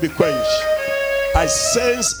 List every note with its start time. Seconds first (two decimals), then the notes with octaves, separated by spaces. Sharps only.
0.21 D#5
0.79 C#5
1.37 D#5
1.65 E5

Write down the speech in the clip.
be quenched. I sense